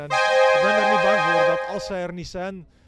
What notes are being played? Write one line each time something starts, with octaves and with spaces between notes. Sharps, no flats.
C5 D#5 G5 G#5